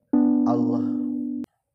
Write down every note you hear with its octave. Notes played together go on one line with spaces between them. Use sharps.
B3 D4